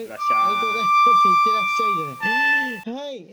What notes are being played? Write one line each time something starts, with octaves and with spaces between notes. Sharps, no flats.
D6
A5